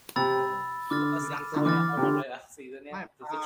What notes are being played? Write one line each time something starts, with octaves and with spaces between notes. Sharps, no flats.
C3 B5 E6 A6
D3 D6 F6 A6
D3
E3 D6 F6 A6
C3
D3